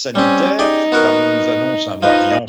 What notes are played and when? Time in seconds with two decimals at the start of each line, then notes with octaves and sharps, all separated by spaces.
0.15 G3 C4 C#4
0.59 D#4 G4 G#4 D5
0.92 B3 F#4 A#4
2.03 F3 D#4 B4 D#5